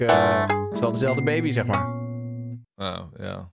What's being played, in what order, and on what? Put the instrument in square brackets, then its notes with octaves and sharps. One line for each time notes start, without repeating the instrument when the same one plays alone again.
[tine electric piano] G2 C6 [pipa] E3 A3 F#5
[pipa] G#4
[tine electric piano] G3 A3 E4
A#2 B3 C7
[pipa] C#4